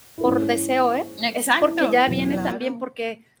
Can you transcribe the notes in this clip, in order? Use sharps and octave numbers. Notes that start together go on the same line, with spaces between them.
E4
G#2 E3 C#4
E4
E2 B2 F#3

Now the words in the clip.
por deseo, ¿eh? Exacto, es porque ya viene claro, también porque